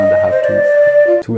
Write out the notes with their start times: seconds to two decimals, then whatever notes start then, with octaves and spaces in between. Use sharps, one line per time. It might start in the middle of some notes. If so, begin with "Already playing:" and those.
Already playing: D#5
0.31 C5
0.43 D5
1.07 F4